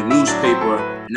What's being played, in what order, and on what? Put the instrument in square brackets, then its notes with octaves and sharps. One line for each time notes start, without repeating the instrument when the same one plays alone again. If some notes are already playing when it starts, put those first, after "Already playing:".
Already playing: [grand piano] A2
E4 E5
F#3 D4 D5
C4 C5
A2 A4
B4